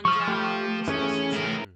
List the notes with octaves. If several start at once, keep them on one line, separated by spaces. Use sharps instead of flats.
F3 C#6 F6
A3 G4
E3 A3 C#4 G#4
A2 A#4